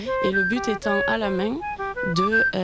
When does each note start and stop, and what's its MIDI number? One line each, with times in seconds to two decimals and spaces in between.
0.06 0.29 72
0.33 0.52 91
0.55 0.77 67
0.83 1.15 73
1.21 1.46 72
1.60 1.77 80
1.78 1.94 67
1.95 2.15 71
2.15 2.27 86
2.32 2.48 91